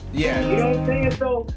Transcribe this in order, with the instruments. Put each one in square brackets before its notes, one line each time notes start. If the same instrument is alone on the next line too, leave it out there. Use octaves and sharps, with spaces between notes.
[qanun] C4
D#4
D#3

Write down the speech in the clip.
Yeah. You know what I'm saying? So,